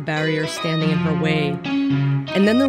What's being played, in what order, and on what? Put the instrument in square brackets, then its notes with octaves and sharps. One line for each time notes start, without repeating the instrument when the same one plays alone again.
[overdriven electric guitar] B4
E4
D#5
F3
C#4
C#3
D#4
D#5